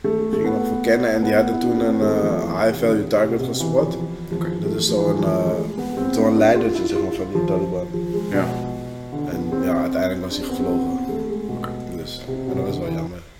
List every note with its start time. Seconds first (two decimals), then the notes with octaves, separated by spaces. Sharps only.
0.04 A3
0.33 A3
0.44 B3
1.23 B3
1.53 E4
1.65 D4
1.77 C4
1.90 B3
2.02 A3
2.22 F3
2.42 E3
2.69 C3
2.81 D3
3.21 C3
3.30 B2
3.40 C3
3.60 E3
3.80 F3
4.31 F3
4.39 E3
4.51 F3
4.65 A3
4.89 F3
4.98 E3
5.10 G#3
5.18 F3
5.47 A3
5.57 G#3
5.78 B3
5.97 C4
6.17 D4
6.36 D4
6.56 F4
6.75 E4
6.95 F4
7.35 F3
7.94 F3
8.13 G#3
8.34 B2
9.12 D3
9.32 B3
9.52 C4
10.31 D4
10.41 C4
10.49 B3
10.60 C4
10.65 B3
10.70 C4
11.09 A3
11.29 G#3
11.49 B2
12.27 C3
12.48 B2
12.57 C3
12.68 D3
12.87 E3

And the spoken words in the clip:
gingen nog verkennen. En die hadden toen een eh, high value target gespot. Dat is zo'n eh zo'n leidertje zeg maar, van die Taliban. Ja. En ja, uiteindelijk was hij gevlogen. Dus, en dat was wel jammer.